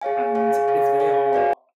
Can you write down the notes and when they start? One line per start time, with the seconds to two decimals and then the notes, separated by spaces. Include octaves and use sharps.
0.01 G#4 C#5 F5 G#5
0.35 G#4 C#5 F5 G#5
0.68 G#4 C#5 F5 G#5
1.00 G#4 C#5 F5 G#5
1.33 F#4 B4 D5 F5 G#5